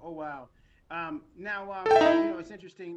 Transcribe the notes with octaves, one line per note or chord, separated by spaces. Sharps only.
A4
G5
E5
D#4
E4